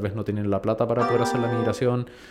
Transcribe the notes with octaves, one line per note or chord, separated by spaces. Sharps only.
A#3 B3 G4 A6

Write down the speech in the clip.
vez no tienen la plata para poder hacer la migración,